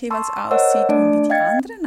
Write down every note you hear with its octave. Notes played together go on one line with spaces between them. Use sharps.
A5 C6 C#6 E6
A#4 C5 C#5 D#5 F#5 E6
A3 D4 D5 A5 D7
D#5 F5 G5 G#6 A6 C#7